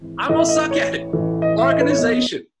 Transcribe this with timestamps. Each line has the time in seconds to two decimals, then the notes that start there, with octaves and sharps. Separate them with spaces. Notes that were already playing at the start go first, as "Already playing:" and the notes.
Already playing: G#1 G#2 E3
0.29 A1 A2 E3 D#5
0.39 E5
0.49 D#5
0.71 C#5
1.13 A1 A2 E3
1.42 D#5
1.59 E5
1.69 D#5
1.81 B4
1.90 C#5
1.98 B1 B2 D#5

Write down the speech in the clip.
I'm to suck at it. Organization.